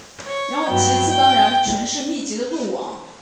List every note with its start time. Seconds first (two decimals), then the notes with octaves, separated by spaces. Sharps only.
0.27 C#5
0.68 G2 F#3 B3 G5
1.10 G5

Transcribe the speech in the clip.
然后其次，当然城市密集的路网，